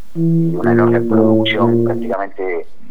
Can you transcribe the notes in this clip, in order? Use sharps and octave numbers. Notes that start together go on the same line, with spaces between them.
E3
A#2
A2
A#2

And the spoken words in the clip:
y una enorme producción, prácticamente